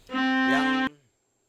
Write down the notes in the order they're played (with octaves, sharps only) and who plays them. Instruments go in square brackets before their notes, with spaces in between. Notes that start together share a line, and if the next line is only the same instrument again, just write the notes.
[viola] C4